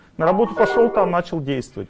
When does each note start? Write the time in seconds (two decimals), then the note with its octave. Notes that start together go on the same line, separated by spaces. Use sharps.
0.23 G#5 C6
0.44 E4 C#6
0.56 F4 G4 A#4 C5 D#5 A#5
0.70 E4 G#4 F#5
0.93 G4 A4 B4 C#5 A5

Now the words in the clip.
На работу пошел, там начал действовать.